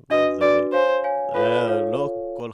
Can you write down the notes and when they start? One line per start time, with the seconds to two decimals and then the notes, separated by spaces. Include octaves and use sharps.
0.10 D4 F#4 B4 D#5
0.41 D4 F#4 B4 D5
0.73 C5 C#5 F5 G#5
1.04 C#5 F5 G#5
1.35 F4 A4 B4 C#5 F5
1.66 F4 A4 C#5 F5